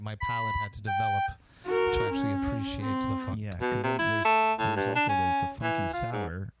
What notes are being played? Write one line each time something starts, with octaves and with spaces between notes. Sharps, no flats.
B5
G5
F#4 A#4
C#4
C4
B2
C3
E4
A3
A2
G2
D4
C#4
E3
F4
G#2